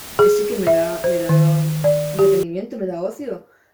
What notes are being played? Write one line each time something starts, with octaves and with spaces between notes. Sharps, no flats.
G#4
E5
C5
D#3
D5
G4